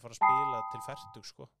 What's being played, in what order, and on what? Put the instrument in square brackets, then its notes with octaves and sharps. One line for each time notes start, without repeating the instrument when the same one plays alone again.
[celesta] G5 A5 B5 D#6 C7